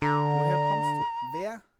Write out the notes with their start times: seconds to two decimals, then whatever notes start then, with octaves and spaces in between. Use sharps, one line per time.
0.02 D3 A#5